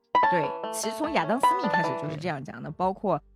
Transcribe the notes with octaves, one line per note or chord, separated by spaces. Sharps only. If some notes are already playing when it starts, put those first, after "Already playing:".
B5
C#4 A5
E3
A3
A3
A3
C#4
B3 B5
D4
A5
E3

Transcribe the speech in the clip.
对，其实从亚当·斯密开始就是这样讲的，包括